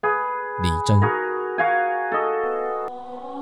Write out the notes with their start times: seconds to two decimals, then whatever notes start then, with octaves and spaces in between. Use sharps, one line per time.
0.03 G#4 B4
1.02 F#4 G#4 A#4
1.58 F#4 F5 G#5
2.12 A4 D#5